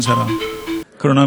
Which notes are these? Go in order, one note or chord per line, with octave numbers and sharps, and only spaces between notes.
C6
E4
A4
E4